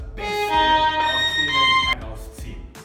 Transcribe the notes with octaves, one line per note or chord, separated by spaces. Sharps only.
G#4
D#4
A#6
C6